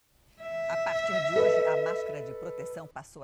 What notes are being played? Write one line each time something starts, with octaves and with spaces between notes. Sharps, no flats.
E5
A4 B4 D#5